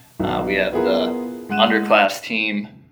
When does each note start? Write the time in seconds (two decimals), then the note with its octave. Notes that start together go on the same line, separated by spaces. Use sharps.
0.20 B1
0.72 B3 E4 F4 G#4 A#4 B4
1.49 G#3 F#5 F#6 D#7 E7